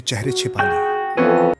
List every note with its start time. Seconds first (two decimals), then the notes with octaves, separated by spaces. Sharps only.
0.22 F#4
0.59 F#4 G#4 G5 G6
1.17 F2 E3 B3 C#4 A4 B4